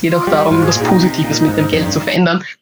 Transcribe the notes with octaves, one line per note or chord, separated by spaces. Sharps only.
F4
G3 G4
F4
G#2
G#4
A#2
D#4
C3
A#2
G#2
F2
G2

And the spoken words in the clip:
geht auch darum, was Positives mit dem Geld zu verändern